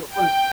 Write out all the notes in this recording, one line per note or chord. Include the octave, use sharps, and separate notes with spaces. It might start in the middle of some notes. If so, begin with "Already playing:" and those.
G5